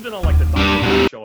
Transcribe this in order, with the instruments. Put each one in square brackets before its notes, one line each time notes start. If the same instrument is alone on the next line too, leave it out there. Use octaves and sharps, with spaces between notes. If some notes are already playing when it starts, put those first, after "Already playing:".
[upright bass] D#2
[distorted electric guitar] G3 D4
B2 G3